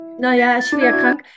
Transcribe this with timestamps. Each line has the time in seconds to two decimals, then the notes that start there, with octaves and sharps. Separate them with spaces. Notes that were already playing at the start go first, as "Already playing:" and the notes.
Already playing: E4
0.37 B6
0.59 A6
0.72 D4
0.80 E4 G#6
0.93 F#4